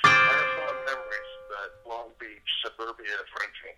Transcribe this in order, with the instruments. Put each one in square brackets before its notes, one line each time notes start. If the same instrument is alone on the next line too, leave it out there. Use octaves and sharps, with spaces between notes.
[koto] G#4 C5 G5 [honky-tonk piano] D6 F6 A6